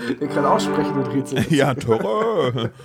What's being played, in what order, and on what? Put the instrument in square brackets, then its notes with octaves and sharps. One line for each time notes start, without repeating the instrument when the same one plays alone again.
[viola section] D3 G3 D4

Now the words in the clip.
der kann auch sprechen und rätseln. ja, Torre.